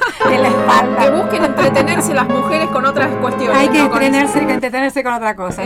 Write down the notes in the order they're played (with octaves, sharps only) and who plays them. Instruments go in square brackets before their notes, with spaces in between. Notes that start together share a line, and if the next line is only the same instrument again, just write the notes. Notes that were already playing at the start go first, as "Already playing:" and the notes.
[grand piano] A4
A2 G#3 C4 C5
C#5
D#5
E5
D#5
E5
C5
A2 E3 G#3
C#5
A2 G#3 C4
C5
C5
A4
G#4
D#3 G#3 C4 A4